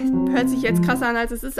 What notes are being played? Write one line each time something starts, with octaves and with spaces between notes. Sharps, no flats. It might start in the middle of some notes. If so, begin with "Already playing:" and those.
Already playing: C4
F#3
C3
F3 G#3
C3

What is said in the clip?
Hört sich jetzt krasser an, als es ist.